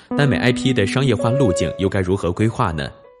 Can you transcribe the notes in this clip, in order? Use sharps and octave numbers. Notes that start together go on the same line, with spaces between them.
B3
C#5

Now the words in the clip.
耽美 IP 的商业化路径又该如何规划呢？